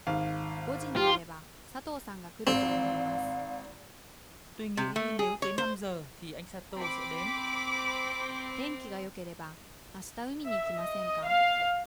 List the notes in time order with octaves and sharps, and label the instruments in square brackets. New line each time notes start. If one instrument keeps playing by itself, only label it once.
[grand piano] G#1 F5
[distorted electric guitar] F4 [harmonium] G4
[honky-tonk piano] G#1 [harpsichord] C4 [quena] F5
[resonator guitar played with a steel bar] C3
A3
G#4
C#5
C5
[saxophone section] C4 [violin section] B5 D6
[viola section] E5
D#5
F5